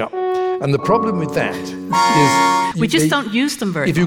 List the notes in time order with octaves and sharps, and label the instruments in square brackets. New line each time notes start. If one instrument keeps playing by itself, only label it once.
[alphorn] F#4
[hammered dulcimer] F#2 C#6 [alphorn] D3
[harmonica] A#3 F4 C#5 [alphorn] C#4 [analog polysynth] A#5 [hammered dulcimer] B5